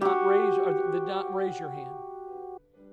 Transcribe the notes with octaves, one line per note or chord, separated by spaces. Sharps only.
F#4 G4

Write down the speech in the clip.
not raise or did not raise your hand,